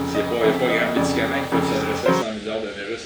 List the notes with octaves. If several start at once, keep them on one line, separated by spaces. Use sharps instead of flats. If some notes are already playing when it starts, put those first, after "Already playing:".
Already playing: F1 F2 C#3
D#5
F1 F2 C#3 E5
D#5
E5
D#5
F1 F2 C#3 D5
F1 F2 C#3
C#3 F#3 C5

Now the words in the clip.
Il n'y a, a, pas grand médicament qui peuvent s'adresser à 100 milliards de virus